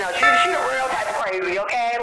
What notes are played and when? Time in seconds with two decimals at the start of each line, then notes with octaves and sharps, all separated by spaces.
0.22 F5 E6 A6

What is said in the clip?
No, she she the real type of crazy, okay?